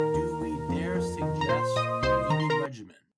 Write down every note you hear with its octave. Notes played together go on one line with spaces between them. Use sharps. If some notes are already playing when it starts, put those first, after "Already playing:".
Already playing: D#3 A#4 A#5
D#2
D#2
F2
F2
D#3
A#5
A#2 C5 C6
A#2 D#5 D#6
C2 C5 C6
D#3 A#5
C6
A#4 A#5